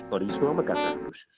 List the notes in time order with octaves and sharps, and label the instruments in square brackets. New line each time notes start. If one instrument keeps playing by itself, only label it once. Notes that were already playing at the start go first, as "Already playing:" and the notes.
Already playing: [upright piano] A#2 F#3 C4
F#2 F#3 A3 C4 F#4
[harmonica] D4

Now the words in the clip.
Ora, isso não é uma caça às bruxas.